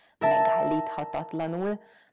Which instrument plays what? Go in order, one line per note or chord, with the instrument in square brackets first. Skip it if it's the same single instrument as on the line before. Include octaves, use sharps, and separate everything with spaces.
[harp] A#4 E5 A5